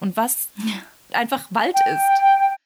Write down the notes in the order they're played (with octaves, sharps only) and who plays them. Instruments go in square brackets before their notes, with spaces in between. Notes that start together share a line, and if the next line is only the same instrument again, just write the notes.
[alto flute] G5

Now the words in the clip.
und was einfach Wald ist?